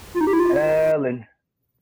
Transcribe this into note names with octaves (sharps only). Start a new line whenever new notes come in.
F4
D#4
G4
E4
F4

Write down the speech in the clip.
and